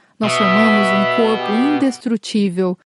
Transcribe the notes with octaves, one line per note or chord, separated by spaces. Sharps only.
B2 E5
G4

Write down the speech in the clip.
Nós formamos um corpo indestrutível.